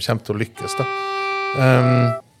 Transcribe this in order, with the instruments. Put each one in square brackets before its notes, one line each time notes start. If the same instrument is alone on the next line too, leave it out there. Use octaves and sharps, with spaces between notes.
[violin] G4
[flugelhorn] E5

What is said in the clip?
kommer til å lykkes. da. Um,